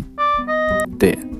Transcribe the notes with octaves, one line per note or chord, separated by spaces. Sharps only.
D5
D#5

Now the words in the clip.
って